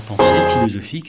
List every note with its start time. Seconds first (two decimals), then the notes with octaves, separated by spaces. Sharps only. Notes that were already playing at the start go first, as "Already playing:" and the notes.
0.19 F2 G#4 C5